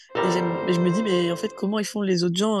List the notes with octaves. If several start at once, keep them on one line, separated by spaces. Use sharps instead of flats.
G1 G3 A4 A#4 C5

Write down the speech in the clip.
Et j'aime, et je me dis mais en fait comment ils font les autres gens